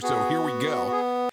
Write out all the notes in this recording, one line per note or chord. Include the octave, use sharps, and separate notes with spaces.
B3 F#4 G#4
F#4
G#4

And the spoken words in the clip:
So here we go.